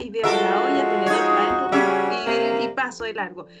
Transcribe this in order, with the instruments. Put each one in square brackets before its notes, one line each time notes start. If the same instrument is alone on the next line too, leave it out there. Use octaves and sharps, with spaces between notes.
[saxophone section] F3 G#3 [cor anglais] F#4 [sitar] A4 A#4 E5
[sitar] D#4 C#5
[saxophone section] C#3 G3 [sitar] C#4 E5
[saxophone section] C3 A#3